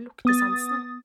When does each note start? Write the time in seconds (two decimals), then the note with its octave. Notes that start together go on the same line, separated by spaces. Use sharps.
0.25 B3 D#6 A6